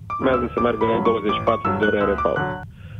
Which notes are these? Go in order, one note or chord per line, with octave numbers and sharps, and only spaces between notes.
D6
D2 C#3
E6
A1 D6
B5
F#3
G2
C#6
A1 D6
C#6
G2 F#3 E6
F#6
D2 E6
D6
D3 F#3 F#6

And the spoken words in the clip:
urmează să meargă 24 de ore în repaus.